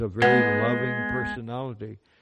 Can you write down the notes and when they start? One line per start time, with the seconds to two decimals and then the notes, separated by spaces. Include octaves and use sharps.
0.22 G#3 B3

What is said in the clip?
a very loving personality.